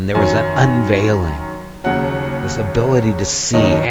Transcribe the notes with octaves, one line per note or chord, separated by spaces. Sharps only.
F#2 D#3 F#3 G#5
D#2 C#3 F#3 F#5
D#2 D#3 F#3 D#5